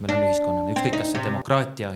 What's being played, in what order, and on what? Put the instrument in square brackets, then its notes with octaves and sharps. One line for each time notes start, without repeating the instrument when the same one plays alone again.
[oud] D4
C4
D#4
C3